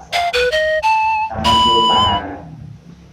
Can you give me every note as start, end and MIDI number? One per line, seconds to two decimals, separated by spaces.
0.13 0.29 77
0.33 0.51 71
0.52 0.79 75
0.83 1.24 81
1.45 2.16 83